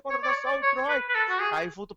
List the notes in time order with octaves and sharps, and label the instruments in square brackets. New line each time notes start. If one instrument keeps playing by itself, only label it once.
[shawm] C#5
D5
C#5
D5
C#5
B4
B4
A4
F#4
G#4